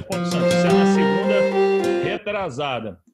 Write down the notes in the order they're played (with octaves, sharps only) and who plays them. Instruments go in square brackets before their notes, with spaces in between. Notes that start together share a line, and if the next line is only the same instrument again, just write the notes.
[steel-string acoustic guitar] F3
F3
[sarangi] C5
[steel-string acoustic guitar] F3
[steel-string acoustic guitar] G3 [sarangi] G4
[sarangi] A#4
C5
G4
[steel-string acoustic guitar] C4 [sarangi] F4